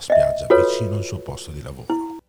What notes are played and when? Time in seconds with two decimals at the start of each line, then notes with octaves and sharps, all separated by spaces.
0.10 D#5 E5
0.50 F4 F#4 A4 B4 C#5
1.90 E4